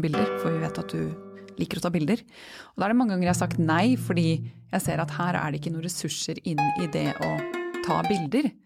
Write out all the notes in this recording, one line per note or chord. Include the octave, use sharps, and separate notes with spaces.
G#2 G3 B3
A#2 E3 F3
D3
G#5
G#4
C#5
E5
F4
F4
F4
C#5
G5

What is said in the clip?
bilder, for vi vet at du liker å ta bilder. Og da er det mange ganger jeg har sagt nei, fordi jeg ser at her er det ikke noen ressurser inn i det å ta bilder.